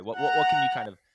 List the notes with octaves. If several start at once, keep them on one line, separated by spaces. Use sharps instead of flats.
F#5 A#5